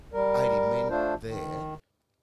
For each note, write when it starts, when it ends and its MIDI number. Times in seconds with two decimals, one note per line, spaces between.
0.13 0.88 55
0.13 0.88 70
0.90 1.14 57
0.90 1.14 62
0.90 1.14 65
0.90 1.14 72
1.26 1.74 51